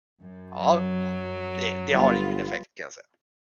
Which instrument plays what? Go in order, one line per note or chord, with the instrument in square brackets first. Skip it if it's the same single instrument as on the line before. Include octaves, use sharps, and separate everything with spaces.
[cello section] F#2
[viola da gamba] F#3
[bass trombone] G1 [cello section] G3 B3 F4